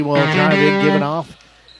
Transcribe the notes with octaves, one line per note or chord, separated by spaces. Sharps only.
D#3
F#3
G3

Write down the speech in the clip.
will drive in, give it off